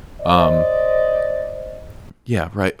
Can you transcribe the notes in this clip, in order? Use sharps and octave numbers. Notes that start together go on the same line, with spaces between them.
C5 D5 D#5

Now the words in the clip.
Um yeah, right.